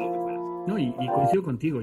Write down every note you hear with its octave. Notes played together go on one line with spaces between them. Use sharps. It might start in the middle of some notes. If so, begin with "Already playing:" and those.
Already playing: F3 A#3 E4
F5
G3 A#3 D4 F4 G5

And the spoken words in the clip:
Lo que fuera. No, y, coincido contigo.